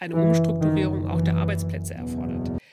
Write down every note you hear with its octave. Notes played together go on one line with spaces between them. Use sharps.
F#1 F#2 E3
D#3
E3
F#1 E2 B2